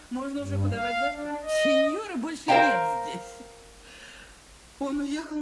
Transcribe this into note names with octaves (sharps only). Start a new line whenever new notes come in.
G2
F5
D4
D#5
A#4 C5 D#5 F5 G5 A#5